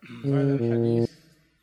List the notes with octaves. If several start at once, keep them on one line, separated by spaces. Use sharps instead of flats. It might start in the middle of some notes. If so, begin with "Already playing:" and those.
C#3
A#2